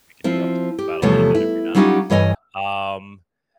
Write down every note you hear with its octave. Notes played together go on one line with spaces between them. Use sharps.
F3 C4 E4
G4
E2 C3 F3 G3 A3 C#5
E4
F#3 G3 C#4 D#4 F4 G4
G2 E3 C#5 D#5 G#5